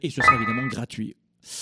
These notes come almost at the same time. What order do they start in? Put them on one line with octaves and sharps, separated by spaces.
A6 B6 D#6 C#7